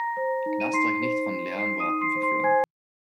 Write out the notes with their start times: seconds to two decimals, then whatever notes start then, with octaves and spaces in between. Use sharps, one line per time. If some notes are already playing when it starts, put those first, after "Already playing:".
Already playing: A#5 A#6
0.17 C5
0.46 D#4
0.60 D#7
0.73 D#4 C6 C7
1.02 C5
1.30 C5
1.58 D#4 C6 C7
1.80 D#6 D#7
1.87 D#4
2.01 C6 C7
2.15 C5
2.22 C6 C7
2.43 C5 G#5 G#6